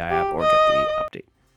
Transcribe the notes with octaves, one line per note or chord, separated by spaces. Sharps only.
G4
D#5